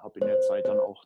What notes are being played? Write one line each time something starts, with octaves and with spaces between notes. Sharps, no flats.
C5
C5